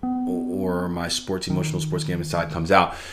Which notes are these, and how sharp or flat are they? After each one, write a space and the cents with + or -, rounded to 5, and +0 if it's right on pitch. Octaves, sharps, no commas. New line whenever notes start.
B3 +30
D#3 -5